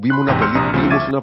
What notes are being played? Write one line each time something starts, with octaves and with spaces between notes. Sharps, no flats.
B5 C6 F#6
A1 E2 G#2 C3 G5
C6 E6 F6 G6 C#7
A#1 C3 D4 A#5 D#6
D2 C#3 F3 G3 C4
E5 C#6 D6 G#6 A6 D#7